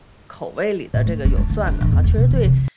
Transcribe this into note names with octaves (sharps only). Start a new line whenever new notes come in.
A2
A3
C#4
D4
D2
D4
A1
E2
D2
B2
E3
C3